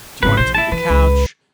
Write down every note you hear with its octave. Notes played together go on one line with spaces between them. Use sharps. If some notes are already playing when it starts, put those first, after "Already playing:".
G#1 F2 C#3 B4
A#1 A#2 C5
E4 A5
E3 B4
C#2